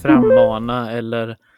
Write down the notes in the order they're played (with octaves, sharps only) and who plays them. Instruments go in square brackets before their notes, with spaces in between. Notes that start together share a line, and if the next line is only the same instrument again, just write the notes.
[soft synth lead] D#4
B3
A4
C5